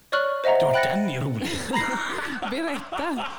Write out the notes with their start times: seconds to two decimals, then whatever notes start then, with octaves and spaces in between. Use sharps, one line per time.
0.12 C#5 D5 C#6 F6 F#6 F#7
0.44 C5 D#5 E5 F#5 A#5
0.74 G5 B5 F#6 A6 A#6 C#7
1.73 A#5 B5 A#6 C7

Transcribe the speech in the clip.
Ja, den är rolig. Berätta.